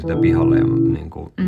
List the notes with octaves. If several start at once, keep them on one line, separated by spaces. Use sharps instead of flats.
E3
B2 D3 E4
C#4